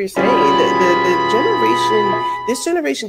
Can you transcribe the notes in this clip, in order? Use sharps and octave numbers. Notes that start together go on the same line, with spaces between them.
B2 G3 C#4 F4 G#4 B5